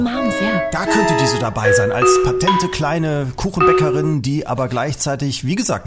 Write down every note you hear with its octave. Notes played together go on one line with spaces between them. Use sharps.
C2 D#4 C#5 E5
E4 G#4 A5 A#5
B4
F#4
B5
F#4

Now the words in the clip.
Bad Moms, ja. Da könnte die so dabei sein, als patente kleine Kuchenbäckerin, die aber gleichzeitig, wie gesagt,